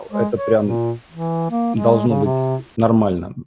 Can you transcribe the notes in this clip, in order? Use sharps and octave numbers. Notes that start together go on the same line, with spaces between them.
G#3
C#5
A#2
E3
A#3
G#3
C#3
C3